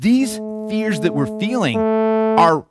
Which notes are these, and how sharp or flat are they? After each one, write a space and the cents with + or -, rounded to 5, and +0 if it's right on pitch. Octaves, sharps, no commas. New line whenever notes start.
A3 -35
A3 +0